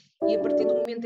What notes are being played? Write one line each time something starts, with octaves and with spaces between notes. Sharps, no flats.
E4 G4 D5
D4 F#4
F#4 A4 D5